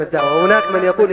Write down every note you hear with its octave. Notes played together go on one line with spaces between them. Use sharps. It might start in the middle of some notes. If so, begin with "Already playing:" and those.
D5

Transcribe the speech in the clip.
الدعوة. وهناك من يقول